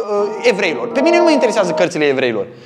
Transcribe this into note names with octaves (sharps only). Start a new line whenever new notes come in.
A#3 A4 A#4 G5
F3 F#5
D#4 E4 G4 C#5
C#4 E4 A#4
F#4 A4 B4 D#5